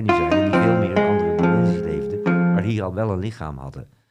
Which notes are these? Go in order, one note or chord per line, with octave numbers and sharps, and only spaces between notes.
F4
D#4
F2 F3 C4
G#3
F2 F3
F2 F3